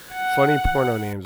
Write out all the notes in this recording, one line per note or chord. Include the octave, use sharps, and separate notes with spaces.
F#5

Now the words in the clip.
Funny porno names.